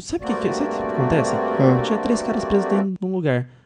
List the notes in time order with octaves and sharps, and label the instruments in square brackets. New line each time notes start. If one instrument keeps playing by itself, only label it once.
[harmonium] G2 A3 A#3 C4 F#4 D5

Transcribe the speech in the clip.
Sabe o que, que- sabe o que acontece? Ah. Tinha três caras presos dentro de um lugar.